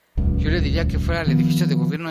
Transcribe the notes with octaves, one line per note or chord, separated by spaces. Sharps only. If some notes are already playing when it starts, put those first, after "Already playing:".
D#1 C#2 F#2
D#3 F3 B3